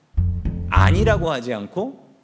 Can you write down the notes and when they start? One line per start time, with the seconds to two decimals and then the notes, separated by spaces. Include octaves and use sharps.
0.17 F2
0.45 F2
0.76 F#2
0.95 C#2
1.13 E3